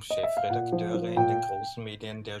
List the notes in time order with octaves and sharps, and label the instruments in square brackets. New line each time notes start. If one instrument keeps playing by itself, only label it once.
[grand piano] D#5
E5
F5
A#2 F#5
F3
F3
A#2 G5